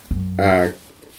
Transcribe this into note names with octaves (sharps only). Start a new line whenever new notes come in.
F#2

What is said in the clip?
a